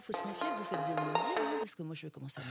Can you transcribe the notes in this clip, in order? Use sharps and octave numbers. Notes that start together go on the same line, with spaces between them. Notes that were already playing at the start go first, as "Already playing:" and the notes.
F3
F4
C#3
F4
A#5
A3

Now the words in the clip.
faut se méfier. Vous faites bien de me le dire, hein, parce que moi, je vais commencer à